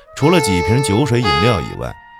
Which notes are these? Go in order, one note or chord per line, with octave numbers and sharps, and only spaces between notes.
A4
G#4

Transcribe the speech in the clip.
除了几瓶酒水饮料以外。